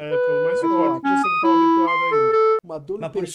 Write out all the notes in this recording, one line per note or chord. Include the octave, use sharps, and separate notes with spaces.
B4
E4
C#4
D#6
E4
C6
A4
A4